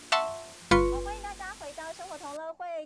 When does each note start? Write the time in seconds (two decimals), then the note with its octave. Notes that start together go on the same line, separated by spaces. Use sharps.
0.12 E5 F#5 A5 C6 C#6 E6
0.71 G1 F4 B4 C6 C#6 C#7